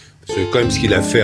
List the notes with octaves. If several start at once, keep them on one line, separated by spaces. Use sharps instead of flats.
F4 G#4 A4
G1 D2 G#2 C4
F3 G#3 D4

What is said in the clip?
Parce que quand même, ce qu'il a fait